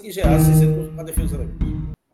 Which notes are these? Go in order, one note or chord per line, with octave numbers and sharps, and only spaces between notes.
E3
D#3
E3
D#3